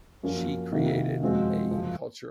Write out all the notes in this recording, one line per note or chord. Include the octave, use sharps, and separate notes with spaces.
F#2 F3 A#3 C#4 F#4
C3 D#3 A#3 D#4 F#4
F#2 F3 G#3 C4 F#4
F#2 C#3 F3